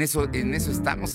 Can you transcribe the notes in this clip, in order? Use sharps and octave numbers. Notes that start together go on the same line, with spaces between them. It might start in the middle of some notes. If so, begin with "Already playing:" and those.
D2 A2 C3
G3 G#3 D4
F#1 F2 E3 A3
D#1 G#2 F3 D4
G1 G2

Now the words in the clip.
eso, en eso estamos.